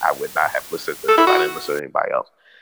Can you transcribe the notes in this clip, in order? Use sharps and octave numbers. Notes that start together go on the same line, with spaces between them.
A4
E4
F#4